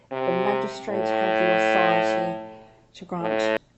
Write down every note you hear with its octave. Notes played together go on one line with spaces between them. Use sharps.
C3
A2
A2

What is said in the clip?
the magistrate had the authority to grant